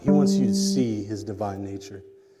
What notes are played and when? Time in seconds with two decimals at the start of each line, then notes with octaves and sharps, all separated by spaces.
0.08 G3